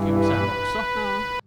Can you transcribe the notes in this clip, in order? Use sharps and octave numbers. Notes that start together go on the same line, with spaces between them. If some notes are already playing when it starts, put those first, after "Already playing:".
Already playing: G2 E3
B4